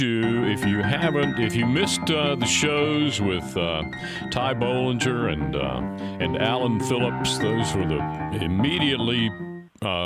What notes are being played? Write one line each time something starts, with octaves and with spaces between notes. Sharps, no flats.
C2 A#6
C3
C2 A#6
C2 G6
F3 A#6
C2 A#6
F3 C7
C7
F2
C7
F2
C7
F2
C7
F3 C7
F2 C7
C2 C7
C7
A#2
C7
A#2
C7
C2
C2
F3
C2 C7
A#6
F3 G6
A#6
C2
A#2
C2
C2
D#3 G6
D#3
D#3
G2
G2
G2
C3
C3
C3
C3
C2
C3
D#3 A#6
D#2
D#3
D#2
D#2
D#2
F2
F2
F2
F3 A#6
F3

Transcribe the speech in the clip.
you, if you haven't, if you missed uh, the shows with uh, Ty Bollinger and uh, and Alan Phillips, those were the immediately